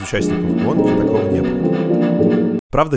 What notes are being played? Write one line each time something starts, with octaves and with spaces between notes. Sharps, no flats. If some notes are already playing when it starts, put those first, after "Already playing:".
D3 F3 G#3
A#3 C#4 E4
B2 G3 C4 D#4 G#4
A3 C#4 F#4 A#4 C#5
C#3 F#3 B3
E3 G3 C4 F4 A4
F3 A#3 D4 F4
A2 F#3 A#3 D#4 G#4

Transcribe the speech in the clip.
участников гонки такого не было. Правда,